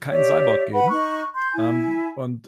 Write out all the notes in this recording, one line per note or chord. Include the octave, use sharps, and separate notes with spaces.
G4 C#5 D5 E5
B4 F#5 B5
D#4 C#6 F#6
C6 G6
E4 G#5